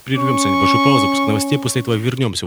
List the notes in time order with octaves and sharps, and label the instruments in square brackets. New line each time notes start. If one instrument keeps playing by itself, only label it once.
[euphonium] C#4 [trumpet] C#6